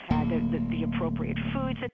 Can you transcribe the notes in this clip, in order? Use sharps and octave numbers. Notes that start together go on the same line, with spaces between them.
D1 A#3